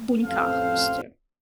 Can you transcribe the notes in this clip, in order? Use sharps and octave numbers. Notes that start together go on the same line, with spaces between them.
A1 F2 C4 A4 C5 F5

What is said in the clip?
v buňkách prostě.